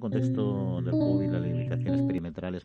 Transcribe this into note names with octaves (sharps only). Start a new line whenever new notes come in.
B2 C4
B2
B2
B2
D#4
B2 D4
B2
B2
B2
B2 C#4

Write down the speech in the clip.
contexto del COVID, las limitaciones perimetrales,